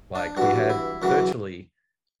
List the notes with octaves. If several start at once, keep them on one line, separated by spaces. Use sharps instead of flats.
D4
G2 E3 F#4
E4
F#2 C#3 E3 F#4